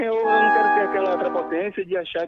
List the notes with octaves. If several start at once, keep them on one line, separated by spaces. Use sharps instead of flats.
B3 D#4 G4 G#5